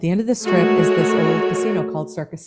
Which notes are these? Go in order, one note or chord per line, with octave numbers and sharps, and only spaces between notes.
G#3 A3 F#4 A#4 C#5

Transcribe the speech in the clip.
the end of the strip is this old casino called Circus